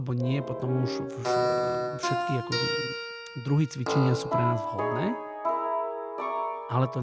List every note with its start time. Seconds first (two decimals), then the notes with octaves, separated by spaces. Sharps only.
0.20 D#2 G#2 E4 C5
0.62 G#2 D#3 C#4 G4
1.25 B2
2.03 F4
2.52 A#4
3.87 A1
4.31 D4 E4 B5
4.78 D#4 G#4 C#5
5.45 E4 A#4
6.18 D5 A#5 C#6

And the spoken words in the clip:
lebo nie potom už všetky ako druhy cvičenia sú pre nás vhodné, ale to